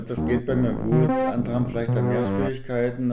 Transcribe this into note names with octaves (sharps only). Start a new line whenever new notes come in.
D#2
B1
A1
D#3
C4
G1
F#1
B2
G2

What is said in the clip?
das geht bei mir gut. Andere haben vielleicht da mehr Schwierigkeiten